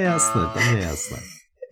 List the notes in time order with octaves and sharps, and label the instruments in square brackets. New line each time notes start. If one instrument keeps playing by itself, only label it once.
[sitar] A2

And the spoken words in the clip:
je jasné, to mne je jasné.